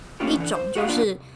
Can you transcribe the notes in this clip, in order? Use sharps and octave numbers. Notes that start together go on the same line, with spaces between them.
A3 A#3 C#4 D4 F4 G4
D3 E3
C5
F#4 G4 D#5 F5
A#3 B3 D4 F4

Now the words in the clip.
一种就是